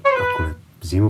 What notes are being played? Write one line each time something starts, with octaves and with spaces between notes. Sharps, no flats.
C#5
C5
B4